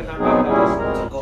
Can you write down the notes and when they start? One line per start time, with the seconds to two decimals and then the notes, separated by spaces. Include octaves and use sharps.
0.18 B2 F#3 B3 C4 D#4 G#4
0.47 A#2 G3 C#4 E4 G#4
0.79 B2 G#3 C4 A#4 A#5